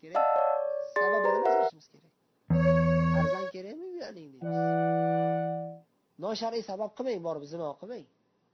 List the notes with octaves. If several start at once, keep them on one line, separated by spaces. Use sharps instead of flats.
D5 D#5 F5 F#5 A5 E6
C#5 D5
G#4 D5 C6 A6
G4 B4 C5 A#5
A#4 E5 F#5
E2 C#5
E3 D5 F#5